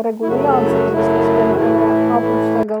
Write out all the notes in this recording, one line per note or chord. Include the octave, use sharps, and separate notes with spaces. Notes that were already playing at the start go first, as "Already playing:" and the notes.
E4
F#2 C#3 F#3 A3 F#4
F#4
A4
E4
F#4
F#2 C#3 F#3 A3 E4
F#4
A2 E3 A3 E4
A2 E3 A3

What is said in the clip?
regulującym. W związku z tym, e, oprócz tego,